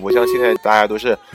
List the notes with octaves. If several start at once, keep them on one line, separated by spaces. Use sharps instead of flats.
F#4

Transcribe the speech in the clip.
不像现在大家都是